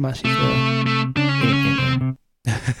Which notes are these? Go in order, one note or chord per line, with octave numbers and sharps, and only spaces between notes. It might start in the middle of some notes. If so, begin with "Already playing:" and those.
C3 A3
C3
A3
C#3 D4
C#4
C4
C#4
C3 C4
C3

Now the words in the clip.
másik? Én, én, én.